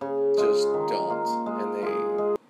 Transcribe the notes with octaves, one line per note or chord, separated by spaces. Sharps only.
C#3
G#3 F4
D#3
A#3 F4
G#3
F4 G#4
G#3